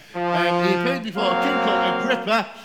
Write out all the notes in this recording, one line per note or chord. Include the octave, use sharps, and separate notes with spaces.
F3
F#3 A#3 C4 F5